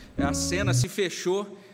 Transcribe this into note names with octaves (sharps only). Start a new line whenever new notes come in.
E2 C#4
B2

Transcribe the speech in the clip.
a cena se fechou